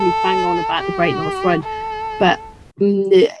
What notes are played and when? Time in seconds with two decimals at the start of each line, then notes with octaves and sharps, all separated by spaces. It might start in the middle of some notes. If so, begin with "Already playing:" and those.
Already playing: A4
0.78 G4
1.63 A4